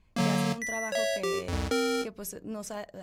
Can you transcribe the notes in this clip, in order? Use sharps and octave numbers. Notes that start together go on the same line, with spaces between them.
D3 F#3 A#3
B6
C#5 E5
G4
C2 F2
C4 A#4